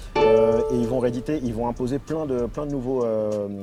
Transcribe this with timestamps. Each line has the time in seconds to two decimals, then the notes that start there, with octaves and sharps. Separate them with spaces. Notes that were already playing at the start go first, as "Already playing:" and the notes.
0.15 A4 D5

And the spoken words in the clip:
Euh, et ils vont rééditer, ils vont imposer plein de, plein de nouveaux, euh,